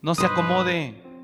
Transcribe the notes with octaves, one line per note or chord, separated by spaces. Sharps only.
G2 B2 F#3 D#4 B4 C5 D#6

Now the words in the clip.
No se acomode